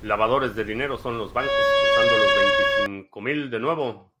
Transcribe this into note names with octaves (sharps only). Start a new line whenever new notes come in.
C#5 G#6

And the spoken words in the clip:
lavadores de dinero son los bancos, cruzando los 25 mil de nuevo.